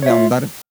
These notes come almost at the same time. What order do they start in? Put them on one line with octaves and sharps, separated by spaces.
C#5 E5 F4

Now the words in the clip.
de ahondar